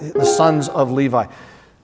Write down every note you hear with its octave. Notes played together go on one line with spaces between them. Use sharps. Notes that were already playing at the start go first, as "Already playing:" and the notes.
F4 G#4 F5 G5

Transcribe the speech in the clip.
the sons of Levi.